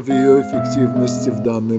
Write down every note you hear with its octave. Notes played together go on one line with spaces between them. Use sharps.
G#3 F5
C4
B2 E5
B2
G#3 D#5
C4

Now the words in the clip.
в ее эффективности в данный